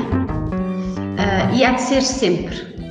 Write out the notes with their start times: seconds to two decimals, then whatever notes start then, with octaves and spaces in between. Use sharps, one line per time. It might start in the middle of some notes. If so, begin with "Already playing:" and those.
0.12 F#2 B3 C4
0.27 D#1 G#1 D#3
0.52 F#3
0.97 G2
1.19 D1 F#2 F#3
1.40 G#2 B2 F#3 G3